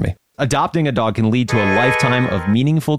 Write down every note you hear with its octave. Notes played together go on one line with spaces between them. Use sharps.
G#4 A4 B4 D#5 G#5 C#6
C4 A#4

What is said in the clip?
me. Adopting a dog can lead to a lifetime of meaningful